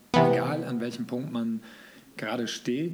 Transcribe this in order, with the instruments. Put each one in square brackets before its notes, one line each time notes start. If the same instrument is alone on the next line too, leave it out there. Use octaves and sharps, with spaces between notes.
[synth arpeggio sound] C3 E3 B3